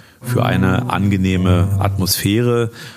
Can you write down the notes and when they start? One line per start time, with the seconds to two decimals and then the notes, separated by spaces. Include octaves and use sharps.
0.22 B2
1.32 G2